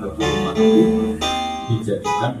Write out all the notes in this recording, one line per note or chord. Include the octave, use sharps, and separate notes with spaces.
D3 F3 F#3 C#4 F4 A5
C2 A2 A3
C4 G4 C5 D#5 F5 A#5
G#4 B4